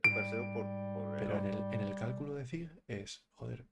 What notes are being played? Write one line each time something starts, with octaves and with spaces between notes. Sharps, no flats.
G#2 G3 D7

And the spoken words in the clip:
tu Perseo por, por el Pero en el, en el cálculo de Zig es, joder,